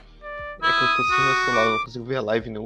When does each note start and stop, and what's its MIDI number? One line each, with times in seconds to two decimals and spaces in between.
0.23 0.55 74
0.63 0.93 64
0.63 1.46 87
1.11 1.70 66
1.53 1.83 86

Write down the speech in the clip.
É que eu tô sem meu celular, eu não consigo ver a live em nenhum